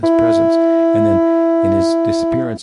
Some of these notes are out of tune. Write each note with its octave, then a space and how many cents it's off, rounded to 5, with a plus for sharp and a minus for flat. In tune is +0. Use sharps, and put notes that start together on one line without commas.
E4 +10